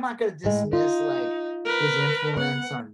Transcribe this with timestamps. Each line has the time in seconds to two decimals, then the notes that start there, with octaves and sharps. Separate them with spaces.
0.44 A2 G#3
0.73 D#4 F4
1.66 A#4 B4
2.37 B3 F#5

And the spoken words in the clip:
not gonna dismiss like his influence on